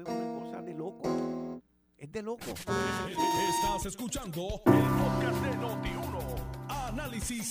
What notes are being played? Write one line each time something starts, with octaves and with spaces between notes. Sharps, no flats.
E3 A#3 A#5
E2 E3 F#3 G#3 C4
D#1 C#2 F#3 G4
E4 F4 A#5
G2 C3 D4 F4 F#4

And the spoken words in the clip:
es una cosa de loco. Es de loco. Eh, estás escuchando el podcast de Noti1. Análisis